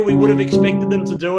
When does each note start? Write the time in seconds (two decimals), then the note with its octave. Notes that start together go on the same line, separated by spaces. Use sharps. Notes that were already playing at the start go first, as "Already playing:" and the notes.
0.09 C#3
0.52 G3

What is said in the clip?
we would have expected them to do